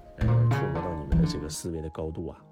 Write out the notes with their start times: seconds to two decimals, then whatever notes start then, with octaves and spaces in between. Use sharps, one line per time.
0.21 A2
0.28 A#2
0.51 C#3
0.75 D3
1.12 E3
1.23 D3